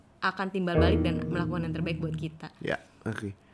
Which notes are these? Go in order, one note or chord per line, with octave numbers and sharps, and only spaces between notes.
E2 A#2 D#3